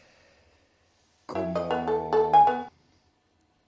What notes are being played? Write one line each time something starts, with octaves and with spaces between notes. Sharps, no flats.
E4
D#5
B3
A4
A4
G#5
B3